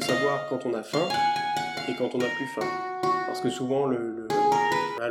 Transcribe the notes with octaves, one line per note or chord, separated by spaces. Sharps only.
F5
D#5
F5
F#5 G#5
G#5
F#5
F5
A#4
F#4
F#4
G#4
A#4
B4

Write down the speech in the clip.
savoir quand on a faim et quand on n'a plus faim parce que souvent le, le, voilà,